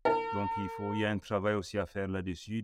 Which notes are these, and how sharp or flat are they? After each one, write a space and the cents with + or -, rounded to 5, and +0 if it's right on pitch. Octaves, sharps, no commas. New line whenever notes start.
A#4 -45